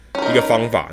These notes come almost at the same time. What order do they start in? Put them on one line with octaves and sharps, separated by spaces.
C#4 B4 A#4 D#4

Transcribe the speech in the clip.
一个方法。